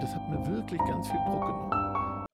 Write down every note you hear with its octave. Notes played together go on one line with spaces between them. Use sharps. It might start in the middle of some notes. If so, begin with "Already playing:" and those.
Already playing: G#1 G5
G#1
G#1 A#5
G5
G3
C#6
G2 E6
C#6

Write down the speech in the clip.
das hat mir wirklich ganz viel Druck genommen.